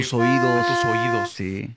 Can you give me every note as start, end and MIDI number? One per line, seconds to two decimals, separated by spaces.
0.18 1.25 65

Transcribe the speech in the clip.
tus oídos. a tus oídos. Sí.